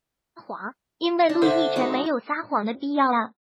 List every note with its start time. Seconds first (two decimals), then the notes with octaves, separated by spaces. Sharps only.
1.29 D4
1.42 D3 C5 E5
1.76 G#3 D#4 F#4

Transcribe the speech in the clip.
谎，因为陆亦辰没有撒谎的必要了。